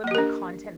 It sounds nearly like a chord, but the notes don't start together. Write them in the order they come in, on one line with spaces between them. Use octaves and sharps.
A#3 D#5 G4 A#4 D4